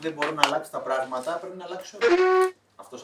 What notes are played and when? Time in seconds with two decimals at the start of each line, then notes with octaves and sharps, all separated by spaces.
2.02 A#4
2.10 F4
2.17 F#4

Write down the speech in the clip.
δεν μπορώ να αλλάξει τα πράγματα, πρέπει να αλλάξω εγώ. Αυτός